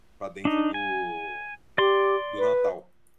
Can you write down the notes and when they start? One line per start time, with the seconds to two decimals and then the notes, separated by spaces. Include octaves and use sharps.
0.45 D4 D#4
0.74 G#5
1.78 G4 D5 C6
2.38 B4